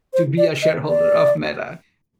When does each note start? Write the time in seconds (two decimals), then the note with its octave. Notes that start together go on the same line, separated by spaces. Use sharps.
0.13 C5
0.38 D5
0.63 D#5
0.88 D5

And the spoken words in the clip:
to be a shareholder of Meta